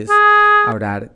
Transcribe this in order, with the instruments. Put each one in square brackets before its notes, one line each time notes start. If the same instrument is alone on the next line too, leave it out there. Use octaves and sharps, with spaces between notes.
[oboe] G#4